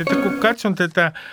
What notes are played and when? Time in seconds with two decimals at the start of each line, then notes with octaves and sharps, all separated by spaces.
0.07 C#5
0.10 C#4
0.13 B3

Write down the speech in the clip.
Että kun katson tätä